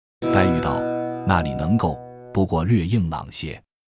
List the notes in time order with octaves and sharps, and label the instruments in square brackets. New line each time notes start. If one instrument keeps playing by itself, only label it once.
[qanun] B2 E4